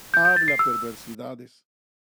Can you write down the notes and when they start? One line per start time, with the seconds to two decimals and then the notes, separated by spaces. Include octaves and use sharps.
0.14 G6
0.25 G6
0.36 A6
0.48 C7
0.59 E6